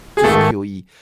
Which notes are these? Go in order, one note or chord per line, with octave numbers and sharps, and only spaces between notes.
G#4
G#2 D#3 A3 A4